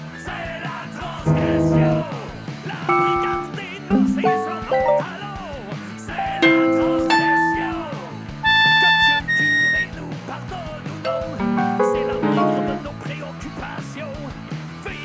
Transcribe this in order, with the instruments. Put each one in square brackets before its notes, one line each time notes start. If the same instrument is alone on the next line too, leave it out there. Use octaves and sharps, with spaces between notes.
[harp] G#6 A6
G#1 E2 D#3
D#3 A#3 D#5
[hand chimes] F4 G5 D6 E6 C#7
[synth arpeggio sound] G3 G#3 C4
A4 F#5 C#6 A6
E6
C5 G5 B6
D5 A#5
[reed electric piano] G5
[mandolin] C4 [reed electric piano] E4
[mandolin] A5
[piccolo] A5
A#6
[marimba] C5 E5 E6
[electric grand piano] G3 [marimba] A#3
[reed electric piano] F#5 G5 C#6
[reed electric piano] G#4 B4 C5 [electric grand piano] C#6
[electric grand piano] D3 G#3 D#4
[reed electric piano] F4 F5 [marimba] D#5 C#6